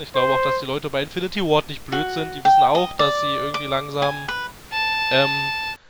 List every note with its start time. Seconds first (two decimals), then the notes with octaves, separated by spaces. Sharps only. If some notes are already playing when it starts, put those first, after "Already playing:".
0.15 C5
1.92 F#4
2.45 G5
2.75 D#5
2.99 D5
3.54 D6
4.02 G#5
4.28 B4
4.72 A5